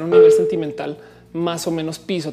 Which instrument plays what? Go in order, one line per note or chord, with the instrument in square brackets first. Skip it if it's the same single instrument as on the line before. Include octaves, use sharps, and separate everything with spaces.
[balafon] A4